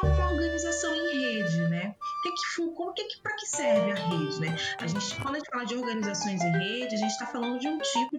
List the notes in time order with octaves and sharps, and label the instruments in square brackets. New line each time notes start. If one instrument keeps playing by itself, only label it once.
[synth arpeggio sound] D2 [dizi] D5
[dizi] D6
[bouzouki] D4
A#3
A4
G4
G5
A#3
B4
E4
[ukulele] B4
D4
G#5
F5
G4
E5
G5
D4
G5
G5
C#5
A#5